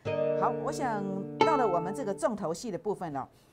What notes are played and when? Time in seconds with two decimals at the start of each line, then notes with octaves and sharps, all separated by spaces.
0.05 D3 A#3 D#5
1.41 A4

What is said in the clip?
好，我想到了我们这个重头戏的部分了。